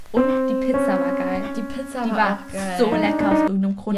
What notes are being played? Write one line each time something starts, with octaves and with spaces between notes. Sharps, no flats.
C4
C#4
D#4
D4
D4
D#4